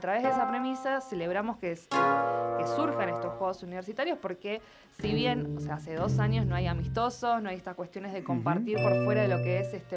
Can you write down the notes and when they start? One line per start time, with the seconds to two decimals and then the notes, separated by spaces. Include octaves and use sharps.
0.24 C4
1.91 A#2 C#4 F4 B4
4.99 D#2 D3
5.97 C2 F2
8.74 B2 D5 E7